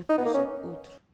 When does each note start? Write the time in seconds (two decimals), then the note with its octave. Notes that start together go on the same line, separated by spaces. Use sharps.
0.09 D#4
0.18 B3
0.25 A#3
0.34 C#4